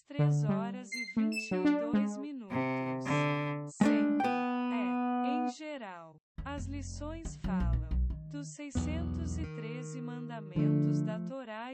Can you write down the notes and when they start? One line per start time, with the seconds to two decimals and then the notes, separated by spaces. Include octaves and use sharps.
0.19 D3
0.49 G3
0.92 C7
1.17 A3
1.32 E7
1.51 F#3
1.65 D4
1.93 G#3
2.50 C3
3.05 D3
3.81 G#3 A3 D4
4.20 B3 G5
6.38 E2
6.58 F1
7.25 D3
7.44 F#3
7.60 A#1
7.73 D#4
7.91 B1
8.10 D#3
8.75 B1 E2 B3
9.43 D#3
10.56 D3 F3 A3